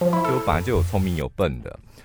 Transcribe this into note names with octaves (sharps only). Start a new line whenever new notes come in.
F3
E4
A4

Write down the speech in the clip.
就本来就有聪明有笨的。